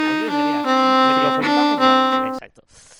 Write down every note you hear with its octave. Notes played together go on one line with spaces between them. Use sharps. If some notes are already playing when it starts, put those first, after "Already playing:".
Already playing: D#4
D4
C4
D4
C4